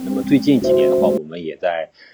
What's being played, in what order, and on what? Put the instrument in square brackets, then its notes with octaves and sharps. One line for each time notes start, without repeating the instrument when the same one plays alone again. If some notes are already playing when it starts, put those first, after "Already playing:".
Already playing: [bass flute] C4
[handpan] G#3
C#4 F#4 C5 E5
[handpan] G#3 [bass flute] A3